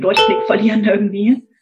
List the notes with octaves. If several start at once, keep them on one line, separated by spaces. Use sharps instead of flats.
A4 B4 A5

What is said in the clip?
Durchblick verlieren irgendwie.